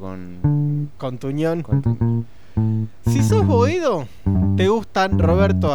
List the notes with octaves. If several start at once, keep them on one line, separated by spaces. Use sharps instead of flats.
D3
C#3
A#2
A#2
A2
A#2
A2
G#2
G2
G2
F#2
G2
G2
F#2
F2
F#2